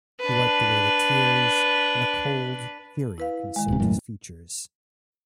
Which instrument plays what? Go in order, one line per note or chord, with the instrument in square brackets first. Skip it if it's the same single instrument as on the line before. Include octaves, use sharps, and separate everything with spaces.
[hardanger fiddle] D4 B4
[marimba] E4 B4 F5
D#3 G#3
[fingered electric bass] D#1 C3
F#2 A2